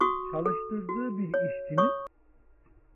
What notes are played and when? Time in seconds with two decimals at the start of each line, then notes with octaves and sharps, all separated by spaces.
0.01 F#4 C#6 D#6
0.46 A4
0.89 F#4
1.34 C#5
1.78 C#5 C#6 D#6